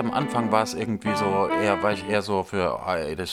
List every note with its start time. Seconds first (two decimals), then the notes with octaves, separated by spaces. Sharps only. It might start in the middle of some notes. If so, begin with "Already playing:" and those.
Already playing: B3
0.21 A3 D4 A4 D5
1.06 D3 A3 D4 G4 D5
1.49 E4
1.92 G3 D4 A4